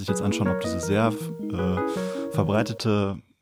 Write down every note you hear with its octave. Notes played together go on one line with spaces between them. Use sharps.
F#3 G#4 B4
A#3
E4
F#3 A#4 C#5
A#3 E4 B4 D#5
E3 A#4
G#3 D#4
E3
G#3 D#4
F#3 G#4 B4
C#4 E4 G#4 B4
F#3 A#4 C#5
C#4 E4
D#3
G#3 D#4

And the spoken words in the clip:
sich jetzt anschauen, ob diese sehr äh, verbreitete